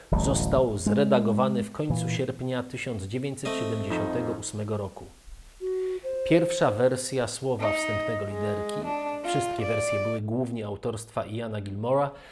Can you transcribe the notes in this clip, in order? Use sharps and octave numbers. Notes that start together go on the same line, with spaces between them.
D1 A1 G3
G#3
A#2 E3
A3 C4 D#5
F2 F3 D#4
F#4
C5
D#4
G#3
D4
F4
D5